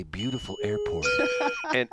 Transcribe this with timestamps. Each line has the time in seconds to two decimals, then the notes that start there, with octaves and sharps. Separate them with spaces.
0.19 F#7
0.58 G#4
1.03 B4 F6 D7 D#7
1.44 F6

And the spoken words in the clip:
a beautiful airport. And